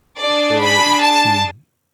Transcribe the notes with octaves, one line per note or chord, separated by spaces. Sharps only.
D4 G#4 D5
B5
A5